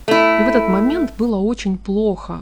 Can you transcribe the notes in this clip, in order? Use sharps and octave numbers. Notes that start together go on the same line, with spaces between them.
A3 E4